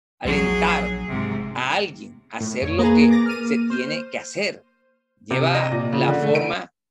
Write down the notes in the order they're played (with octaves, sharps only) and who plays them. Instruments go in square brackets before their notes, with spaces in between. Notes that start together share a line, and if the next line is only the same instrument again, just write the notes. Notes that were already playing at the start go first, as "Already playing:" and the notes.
[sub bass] A#1 [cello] F#3 G#4
[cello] G#2 C3
[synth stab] A2
F2 C#5
[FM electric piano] A#3 [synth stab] G#4 B4 A#5
[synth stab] D6 A6 A#6
F6 D#7
C5
[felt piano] C3
D#5
A#2
C#3
D3
A3
D7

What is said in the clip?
alentar a alguien a hacer lo que se tiene que hacer. Lleva la forma